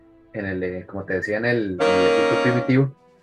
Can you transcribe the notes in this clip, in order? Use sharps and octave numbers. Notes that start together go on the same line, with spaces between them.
D#3 A#3 C#4 A#4